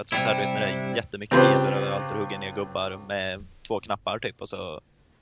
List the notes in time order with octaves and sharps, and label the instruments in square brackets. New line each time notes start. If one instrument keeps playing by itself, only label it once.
[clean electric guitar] C3 G3 E4
[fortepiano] C#2 C4 G4 B4 C5 C6